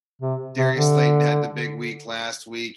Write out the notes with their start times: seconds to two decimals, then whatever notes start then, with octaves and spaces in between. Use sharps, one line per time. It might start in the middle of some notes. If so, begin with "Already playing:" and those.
0.22 C3
0.57 C3
0.75 D3